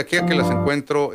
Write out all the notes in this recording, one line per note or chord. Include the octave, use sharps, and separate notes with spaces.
F3 F5
G2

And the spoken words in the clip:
aquí a que las encuentro,